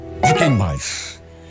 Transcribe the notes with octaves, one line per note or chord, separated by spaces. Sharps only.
F#5
A#4
G#4
E5
C#5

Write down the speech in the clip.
de quem mais?